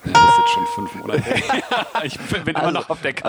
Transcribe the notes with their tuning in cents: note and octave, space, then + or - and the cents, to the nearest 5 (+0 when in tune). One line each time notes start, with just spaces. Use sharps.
A#4 +15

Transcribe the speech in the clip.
ja, das ist jetzt schon fünf Monate. ich bin, bin immer noch auf der Couch.